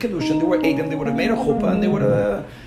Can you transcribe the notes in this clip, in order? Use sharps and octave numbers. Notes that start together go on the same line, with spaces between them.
D#4
C#4
A#3
A#3
G#3
F#3
G#3
D#3
C#3
A#2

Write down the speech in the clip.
kedushin, they were Adam, they would have made a chuppah, and they would have,